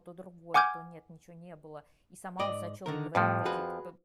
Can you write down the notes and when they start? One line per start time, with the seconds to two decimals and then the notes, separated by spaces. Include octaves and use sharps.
0.54 F#5 G#5 D6 F6 G6 G#6
2.39 G#2 D5 D#5
2.86 D3 D#3 A#4
3.15 F2 A2 F3 G3
3.45 F#4 G#4 B4